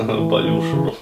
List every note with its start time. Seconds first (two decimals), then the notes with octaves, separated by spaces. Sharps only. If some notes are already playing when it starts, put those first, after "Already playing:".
Already playing: A2
0.18 E3
0.45 E3
0.73 C#3